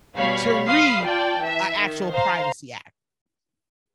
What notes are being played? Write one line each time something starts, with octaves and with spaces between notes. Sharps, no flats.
B2 G3 C#5 F5 B5
F5 B5 C6 D#6 C7
F4 D5 G5 A5
E3 E5
D#3
C5 F5 A#5 C6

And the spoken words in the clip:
to read an actual privacy act.